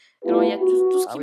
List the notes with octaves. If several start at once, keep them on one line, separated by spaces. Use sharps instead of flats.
A3 B3 E4 F4 G4 B4
F#4